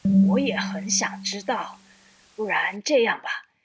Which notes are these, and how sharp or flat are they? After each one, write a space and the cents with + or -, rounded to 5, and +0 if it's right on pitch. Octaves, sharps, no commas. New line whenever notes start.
G3 -20